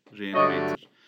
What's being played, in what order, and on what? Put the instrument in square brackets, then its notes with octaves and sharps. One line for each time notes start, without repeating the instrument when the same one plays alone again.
[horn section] G2 D3 F#3 A3 C#5 D#5